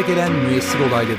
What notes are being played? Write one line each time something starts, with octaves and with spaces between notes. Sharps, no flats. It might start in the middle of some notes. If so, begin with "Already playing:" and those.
Already playing: B3 C#5
F#2
B3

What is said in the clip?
gelen müessir olaylar